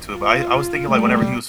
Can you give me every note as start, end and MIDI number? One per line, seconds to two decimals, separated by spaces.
0.15 0.87 65
0.88 1.33 55
0.88 1.27 57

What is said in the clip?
to it, but I, I was thinking like whenever he was